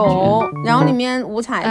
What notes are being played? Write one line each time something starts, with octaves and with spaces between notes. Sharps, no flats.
D#2 C4 A#5 C6
A#2 E3 E4
F#4 D6
D3 C#6
D#3
D#3 G#4 C5 F#5 B5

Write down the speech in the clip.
有，然后里面五彩的。